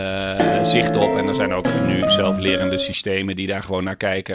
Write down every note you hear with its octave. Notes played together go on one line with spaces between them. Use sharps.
E3 F3 A3 C#4 D4 F4
C4 A4 A#4 C5 E5
B2 D#3 E3 A#3 C4 C#4
G2 D#5
C#4